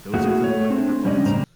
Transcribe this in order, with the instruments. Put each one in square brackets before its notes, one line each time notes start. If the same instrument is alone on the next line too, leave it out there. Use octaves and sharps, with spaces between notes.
[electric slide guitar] A3 A#3 E4 F#4 G#4
A3 C#5
C4 D4
G3 C#4 D5 D#5
A2 C#3 G3 C5 A#5